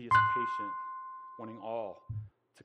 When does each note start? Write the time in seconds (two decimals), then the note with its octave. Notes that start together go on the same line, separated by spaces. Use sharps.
0.11 C6 F#6